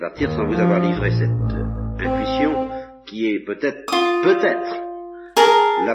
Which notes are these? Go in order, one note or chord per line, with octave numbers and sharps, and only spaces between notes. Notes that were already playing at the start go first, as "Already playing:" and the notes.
D#2
F3
A#1
A1
C4
F4 D#6
G#4 A#4 A5 A#5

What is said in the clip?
partir sans vous avoir livré cette intuition qui est peut-être, peut-être la